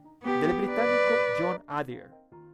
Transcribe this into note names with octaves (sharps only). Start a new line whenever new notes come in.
B3 G4
B4 D5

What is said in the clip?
del británico John Adair,